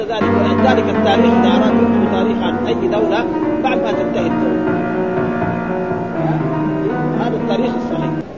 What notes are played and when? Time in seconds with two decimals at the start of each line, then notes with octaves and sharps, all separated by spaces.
0.21 G2 A#3
0.46 G2
0.58 A3
0.70 G2
0.94 G2 A3
1.13 A#3
1.20 G2
1.32 B3
1.45 G#3
1.50 C4
1.69 G2 A#3
1.94 G#3
2.06 A#3
2.19 G2
2.44 G2 B3
2.63 F4
2.68 E3
2.80 F4
2.93 E3
3.00 E4
3.18 F#3 D#4
3.33 D#4
3.42 A#2 D4
3.67 F#3 C#4
3.92 A#2 D4
4.18 A#1
4.30 D#4
4.42 F#3
4.67 A#1
4.92 F#3
5.17 A#1
5.41 A#1
5.66 F#3
5.90 A#1
6.15 D#3 E4
6.40 C3
6.53 D#4
6.65 G3
6.89 D#3 B3
7.14 F2 A3
7.39 G3 A#3
7.64 F2 B3
7.89 D#3 E4
8.01 D#4